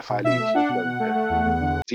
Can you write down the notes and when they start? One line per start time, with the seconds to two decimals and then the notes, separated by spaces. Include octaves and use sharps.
0.09 B2
0.24 B2 E5
0.39 A3
0.54 D4 F#5
0.69 B2
0.84 B2
1.00 A3
1.15 A3
1.30 E2
1.45 E2
1.60 D3